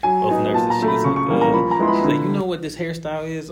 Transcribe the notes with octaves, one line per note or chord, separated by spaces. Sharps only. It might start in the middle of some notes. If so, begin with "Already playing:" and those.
F#3 G#5
B3 D#4 G#5
A#2 A5
A#5
F#3 A3
B5
C#3 C#6
C#6
E3 G3 A#3
A#5
F3 B5
A#5
G#3 B3 E4 C6
B5
D3